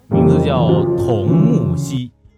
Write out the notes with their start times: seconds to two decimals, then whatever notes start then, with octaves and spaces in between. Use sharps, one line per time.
0.11 F2 C#3 E3 G3 A#3
0.60 E3
0.69 F3
1.26 D2 C#3 E3